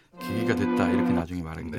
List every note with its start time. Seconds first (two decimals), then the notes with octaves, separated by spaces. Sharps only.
0.19 F3 B3 D4 C5
0.61 B4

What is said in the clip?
계기가 됐다 이렇게 나중에 말하기도 네.